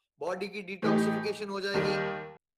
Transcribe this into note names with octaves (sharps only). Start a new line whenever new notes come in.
A2 E3 A3 D#4 G4
D#2 D#3 G3